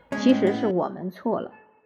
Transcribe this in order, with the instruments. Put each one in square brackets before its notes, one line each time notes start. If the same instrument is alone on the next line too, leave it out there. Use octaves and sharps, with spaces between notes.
[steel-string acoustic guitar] G#3 [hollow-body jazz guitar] C#4
[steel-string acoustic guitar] A2
B3